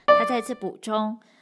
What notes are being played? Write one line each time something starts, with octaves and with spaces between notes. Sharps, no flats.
D5